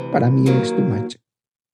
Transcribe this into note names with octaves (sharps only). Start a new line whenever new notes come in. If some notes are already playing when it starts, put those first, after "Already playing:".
Already playing: D2 C3 E3
D#2 D#3 F#3 A#3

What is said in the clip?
Para mí es too much.